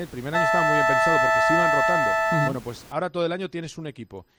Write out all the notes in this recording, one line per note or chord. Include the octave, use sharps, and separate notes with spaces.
E5 A5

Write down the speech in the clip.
El primer año estaba muy bien pensado porque se iban rotando. Bueno, pues ahora todo el año tienes un equipo.